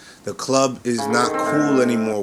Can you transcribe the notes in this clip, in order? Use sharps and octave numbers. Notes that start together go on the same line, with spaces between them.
C#3
D3
D#3
C4
A2